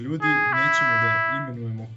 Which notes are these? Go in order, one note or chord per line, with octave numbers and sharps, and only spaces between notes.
G#4
E4